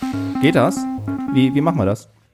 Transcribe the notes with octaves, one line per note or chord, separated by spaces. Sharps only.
C4
G#2 C#4
C4
C#4
C4
G#2
C#4
C4
C#4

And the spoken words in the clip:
Geht das? Wie, wie machen wir das?